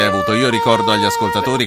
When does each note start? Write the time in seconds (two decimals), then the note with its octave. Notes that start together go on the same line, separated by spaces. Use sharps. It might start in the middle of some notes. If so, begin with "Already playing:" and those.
Already playing: D5
0.54 A#4